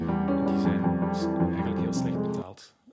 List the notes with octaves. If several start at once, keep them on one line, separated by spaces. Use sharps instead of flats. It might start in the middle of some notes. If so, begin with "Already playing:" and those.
Already playing: E2
G3
C#4
G3
F2
F2
G3
E3
F2
G3
F2
C3
G#3